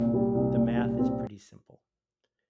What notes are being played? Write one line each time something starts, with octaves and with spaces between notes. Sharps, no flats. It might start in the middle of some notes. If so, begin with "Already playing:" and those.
Already playing: C2 A#2
G3
C2
A#2
G3
C4